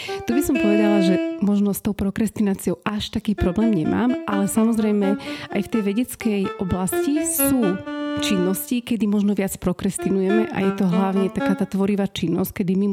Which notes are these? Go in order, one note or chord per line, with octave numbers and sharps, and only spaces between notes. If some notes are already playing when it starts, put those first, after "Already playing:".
G4
F4
E4
F4
E4
F4
E4
D4
A3
A#3
C#4
D4
F4
A4
G4
A4
A4
F4
E4
C#4
D4
D4
F4
F4
G3
A3
A3
C#4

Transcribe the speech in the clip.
Tu by som povedala, že možno s tou prokrastináciou až taký problém nemám, ale samozrejme aj v tej vedeckej oblasti sú činnosti, kedy možno viac prokrastinujeme a je to hlavne taká tá tvorivá činnosť, kedy my